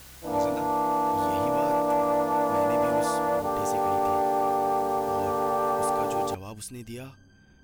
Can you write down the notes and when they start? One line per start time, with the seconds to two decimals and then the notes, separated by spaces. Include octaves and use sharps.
0.24 E3 A#3 D4
3.41 D3 A#3 D4 G4